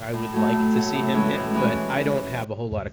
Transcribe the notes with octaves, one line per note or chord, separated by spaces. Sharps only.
A2
F#3 A3
A2
F#3 A3
A2
E3 G#3 C#4
A2
E3 G#3 C#4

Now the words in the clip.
I would like to see him hit, but I don't have a whole lot of